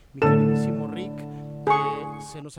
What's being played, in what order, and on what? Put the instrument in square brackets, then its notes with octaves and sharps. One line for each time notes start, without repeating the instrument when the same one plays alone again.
[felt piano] A2 D3 E7 [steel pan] A4
[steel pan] G#4 C#6